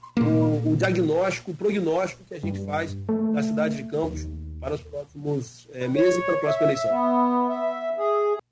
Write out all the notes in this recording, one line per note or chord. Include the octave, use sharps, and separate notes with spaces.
A#2 A#3
G2
A3
D#2
C#5
E5
B3
E5
G#4